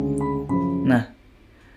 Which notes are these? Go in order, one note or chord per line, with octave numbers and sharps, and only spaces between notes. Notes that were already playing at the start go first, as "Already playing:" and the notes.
Already playing: D2 C#3 G#3
B5
F#2 C#3 F3 B5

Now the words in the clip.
Nah,